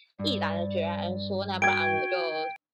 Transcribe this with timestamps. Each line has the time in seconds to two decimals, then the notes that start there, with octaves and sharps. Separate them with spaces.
0.19 G2 D5
1.62 F#4 G5 G#6 D7